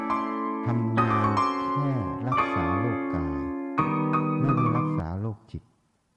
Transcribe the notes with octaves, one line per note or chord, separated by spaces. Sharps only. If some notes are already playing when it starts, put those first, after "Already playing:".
Already playing: A3 C#4 E4 A4 D5
C6 D6
C#4 F#4 A4 C5 D#6
D6
C#6
C6 D6
D6
C#4 F4 A4 D5 C#6 D#6
D#3 G3 B3 C#6 D#6
C#6 D#6
D#6
D6
C#6
C6 D6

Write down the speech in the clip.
ทำงานแค่รักษาโรคกายไม่ได้รักษาโรคจิต